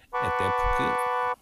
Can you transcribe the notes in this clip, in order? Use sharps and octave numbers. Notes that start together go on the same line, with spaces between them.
B4 F#5 A5 B5 C#6 D6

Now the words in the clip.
até porque